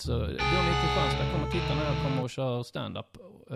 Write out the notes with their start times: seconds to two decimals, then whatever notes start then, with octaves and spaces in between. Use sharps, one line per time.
0.05 D#1 D#3
0.40 C2 B3 G#4 G5 A5 F#6
0.70 C#2 F#5
1.13 A4
1.54 A2 D#3